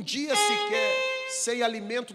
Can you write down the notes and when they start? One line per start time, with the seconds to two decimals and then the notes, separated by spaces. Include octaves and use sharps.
0.32 G#4
0.72 C5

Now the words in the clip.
dia sequer sem alimento